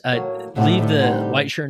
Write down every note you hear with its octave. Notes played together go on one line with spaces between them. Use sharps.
A2 F#3 A#3
A2 D3 G3 C4 D#4 G4
D3 G3 C4 D#4 G4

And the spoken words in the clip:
uh, leave the white shirt